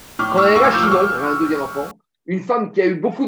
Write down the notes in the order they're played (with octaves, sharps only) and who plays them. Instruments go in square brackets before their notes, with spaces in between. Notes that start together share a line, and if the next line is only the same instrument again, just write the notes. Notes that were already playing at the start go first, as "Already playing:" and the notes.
[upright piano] A2 D6 F6
A2 C#6 E6
A#3 C#6 E6
D6 F6
F3 E6 G6
D6 F6
C#6 E6